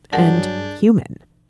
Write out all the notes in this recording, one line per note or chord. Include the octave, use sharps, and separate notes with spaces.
G2 F#3 D4 G#4 A#4 F#5 A5 G6